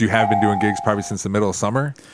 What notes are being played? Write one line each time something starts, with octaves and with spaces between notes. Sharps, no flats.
F5 G5 G#5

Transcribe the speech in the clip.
You have been doing gigs probably since the middle of summer.